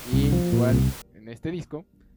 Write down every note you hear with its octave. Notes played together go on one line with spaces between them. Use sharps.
C2
F3
A#2
C2